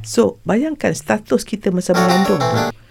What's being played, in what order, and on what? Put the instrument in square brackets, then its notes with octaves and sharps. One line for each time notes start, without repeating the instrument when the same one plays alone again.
[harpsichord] A2 D3 F3 F#4 A4 C#5
C3 C4 F#4 A5 A#5 D6
D3 C#5
E3 A3 C4
D#2 G#3 A3 D4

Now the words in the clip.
So, bayangkan status kita masa mengandung tu.